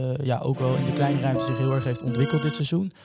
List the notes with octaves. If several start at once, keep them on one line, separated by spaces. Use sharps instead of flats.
D3 F3 D4
E4 C#5 E6
A#3 C#6 F6 G6